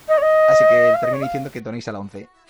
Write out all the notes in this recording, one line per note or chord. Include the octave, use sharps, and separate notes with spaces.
D#5
C#5
D#5
F5
D#5
C#5
F5